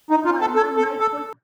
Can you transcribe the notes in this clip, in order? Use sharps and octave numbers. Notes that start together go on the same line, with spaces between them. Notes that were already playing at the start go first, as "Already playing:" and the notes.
D#4
F4
A4
A4
A4
A4